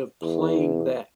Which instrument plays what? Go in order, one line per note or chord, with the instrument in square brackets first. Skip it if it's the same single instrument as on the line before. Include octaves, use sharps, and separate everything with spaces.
[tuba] E2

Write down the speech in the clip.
of playing that